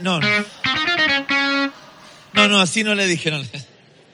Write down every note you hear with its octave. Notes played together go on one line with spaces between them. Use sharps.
G#3
C4
D#4
F4
D#4
C#4
C#4
C4